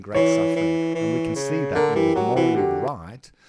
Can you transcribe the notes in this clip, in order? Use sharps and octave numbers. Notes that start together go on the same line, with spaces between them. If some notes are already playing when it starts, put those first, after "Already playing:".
E3 C#5
E3
E3
C#3
D3 A#4
E3 G4
F#3 F#4
E3 F#4
D3 G4